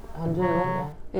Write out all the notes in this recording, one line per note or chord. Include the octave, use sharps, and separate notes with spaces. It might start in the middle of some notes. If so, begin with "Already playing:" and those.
G2 A#2 D3
F#3
C2 C3 E3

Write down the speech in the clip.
han døde ung, ja.